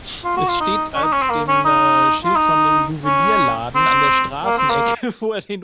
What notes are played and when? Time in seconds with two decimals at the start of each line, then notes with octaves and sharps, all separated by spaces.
0.24 F4
0.37 F#4
0.48 F4
0.60 D#4
0.94 C#4
1.03 D#4
1.12 C#4
1.22 C4
1.30 A#3
1.48 C#4
1.65 D#4
2.25 F4
2.36 D#4
3.05 C#4
3.75 C4
4.45 A#3
4.58 C4
4.70 A#3